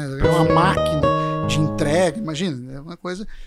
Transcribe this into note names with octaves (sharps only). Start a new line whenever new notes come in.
D#3 B4
C#5
D#2
D#5
D#3 C#5
G#2